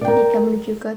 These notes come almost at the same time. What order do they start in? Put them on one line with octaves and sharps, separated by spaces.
D5 G5 A#4